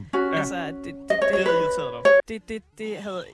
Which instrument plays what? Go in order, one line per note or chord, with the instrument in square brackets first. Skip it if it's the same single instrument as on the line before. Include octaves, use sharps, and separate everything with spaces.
[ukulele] C#4 F#4
D#5
C#5
C#5
B4
C#5